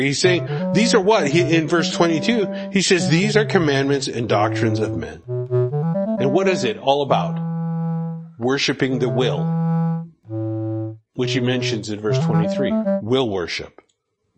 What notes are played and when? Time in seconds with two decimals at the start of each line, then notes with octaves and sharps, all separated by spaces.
0.25 C3
0.36 C3
0.48 D3
0.59 F#3
1.16 G3
1.28 C3
1.38 C3
1.50 D3
1.77 F#3
1.92 G3
2.07 G3
2.98 F#3
3.10 E3
3.21 D3
3.33 D3
3.44 C3
4.29 B2
4.35 A2
5.27 B2
5.49 B2
5.72 D3
5.83 E3
5.94 G3
6.06 A3
6.17 G3
7.08 E3
8.90 D3
9.06 C3
9.21 D3
9.36 E3
10.27 A2
11.18 B2
12.10 C3
12.21 E3
12.32 E3
12.44 G3
12.55 G3
12.70 A3
12.85 G3